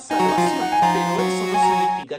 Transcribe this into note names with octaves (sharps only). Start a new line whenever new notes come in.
D#4 G#5
F#3 F#4 A#5
D#4 G#5
F3 F4
D#4
F#5
G#5
F3 F4 A#5
F#3 F#4
G#5
A#5
G#5